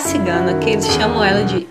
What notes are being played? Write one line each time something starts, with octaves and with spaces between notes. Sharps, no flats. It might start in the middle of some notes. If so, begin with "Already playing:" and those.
F#1 E4
E4
F#4
D#3
A4
A4
E2 G#4
F#4
E1
F#4